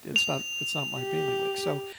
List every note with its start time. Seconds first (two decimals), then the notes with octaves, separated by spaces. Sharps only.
0.16 F7
0.99 G4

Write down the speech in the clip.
It's not. It's not my bailiwick. So